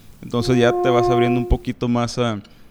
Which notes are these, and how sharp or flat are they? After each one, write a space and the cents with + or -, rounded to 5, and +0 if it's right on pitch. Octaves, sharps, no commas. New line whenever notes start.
F4 +30